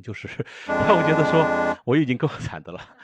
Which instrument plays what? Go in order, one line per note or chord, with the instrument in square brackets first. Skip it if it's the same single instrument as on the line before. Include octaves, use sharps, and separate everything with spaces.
[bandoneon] F2 G#3 D4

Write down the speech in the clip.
就是他会觉得说，我已经够惨的了，